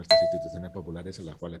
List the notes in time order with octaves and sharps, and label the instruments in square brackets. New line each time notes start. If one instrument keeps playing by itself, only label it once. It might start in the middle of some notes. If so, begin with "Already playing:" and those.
[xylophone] E5